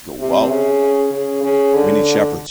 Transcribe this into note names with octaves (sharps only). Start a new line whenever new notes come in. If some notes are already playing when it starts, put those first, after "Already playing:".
C3
C#3
C#3
C#3
D3